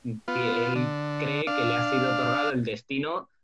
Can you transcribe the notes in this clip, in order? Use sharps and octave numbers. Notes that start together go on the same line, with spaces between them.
B3 F4
D3
D4 F5